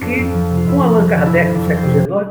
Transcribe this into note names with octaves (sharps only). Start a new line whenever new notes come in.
F2 D4
F2
F3
C3
F4
F2 E4
F2
F3
C3
E4
F2 D4
F2
D4
F3
C5
C3